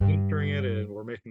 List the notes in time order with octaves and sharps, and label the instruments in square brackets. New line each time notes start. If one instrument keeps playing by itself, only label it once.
[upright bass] G2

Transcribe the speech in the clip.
administering it and we're making